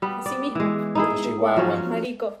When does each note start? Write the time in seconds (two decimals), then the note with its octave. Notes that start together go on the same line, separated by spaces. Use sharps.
0.02 G3 B3
0.26 D5
0.55 E3 G#3
0.95 D#4 E4 G#4
1.56 F3 F#3 C#4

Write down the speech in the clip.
Así mismo. Los, Los chihuahuas, chihuahuas. marico.